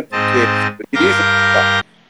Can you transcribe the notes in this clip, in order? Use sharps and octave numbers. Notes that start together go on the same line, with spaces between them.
G#2 C4 D#5 A5
G2 G4 A#4 F5 G6 A#6